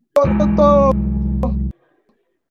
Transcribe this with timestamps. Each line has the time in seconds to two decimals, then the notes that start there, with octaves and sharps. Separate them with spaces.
0.24 C2 E3 F#3 G#3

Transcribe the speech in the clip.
eu tô.